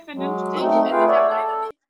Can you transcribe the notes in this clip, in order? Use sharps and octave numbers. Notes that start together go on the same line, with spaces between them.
F#3 G#3
A3 C4 D#4
A3 F4 G#4 B4 F5 G5
C#5 D5 E5 F#5
A4